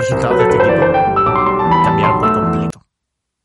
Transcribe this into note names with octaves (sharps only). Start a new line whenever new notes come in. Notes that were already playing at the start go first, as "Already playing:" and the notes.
Already playing: C5
C2
F#3 B4
A4
G1 B4
C5
E3 D5
C5
G1
G5
G3
E6
B1 D6
C6
G3 C6
A5
E2
B5
G3 A5
B1 C6
A3 E6
E2